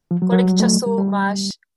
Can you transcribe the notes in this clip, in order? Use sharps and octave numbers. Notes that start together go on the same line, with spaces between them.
F3
F#3
F#3
G3
A3
G3
G3